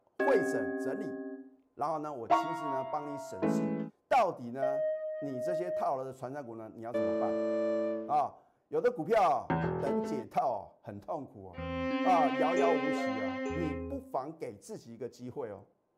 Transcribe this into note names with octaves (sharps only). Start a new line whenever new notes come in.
C4 C#4 G4 D#5 G#6
E4 E5 F5 A#5 C#6
E3 G#3 A3 C#4
D#5
A2 D5
E2
E1
A3
A3
E2 C4
C#4
G#4 A4 D5
C#5 F5 C6
E2 G#4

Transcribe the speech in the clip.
会诊整理，然后呢，我亲自呢帮你审视，到底呢你这些套牢的传产股呢，你要怎么办？啊，有的股票等解套很痛苦哦，啊，遥遥无期啊，你不妨给自己一个机会哦，